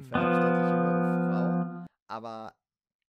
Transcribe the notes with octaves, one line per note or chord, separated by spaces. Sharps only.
F3 B3